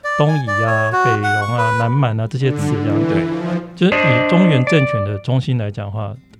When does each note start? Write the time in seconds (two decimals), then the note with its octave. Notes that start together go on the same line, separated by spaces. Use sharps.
0.04 D5
0.28 G#5
0.47 D5
0.67 C#5
0.92 F#4
1.23 F#5
1.42 C#6
1.58 B4
2.39 D3
2.80 E3
3.28 F3
3.92 D4 C5 D5 D#5
4.67 D5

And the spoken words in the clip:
东夷啊、北戎啊、南蛮啊这些词，这样子。对，就是以中原政权的中心来讲的话，